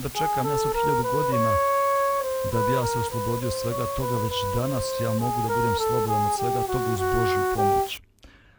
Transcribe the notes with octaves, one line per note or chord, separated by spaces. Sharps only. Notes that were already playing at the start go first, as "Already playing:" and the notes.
G#4
A4
A#4
B4
C#5
C5
B4
A#4
B4
C5
C#5
B4
B4
C5
G#4
A#4
A4
G#4
G4
F#4
F#4
G4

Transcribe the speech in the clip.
da čekam ja sad hiljadu godina da bi ja se oslobodio svega toga, već danas ja mogu da budem slobodan od svega toga uz Božju pomoć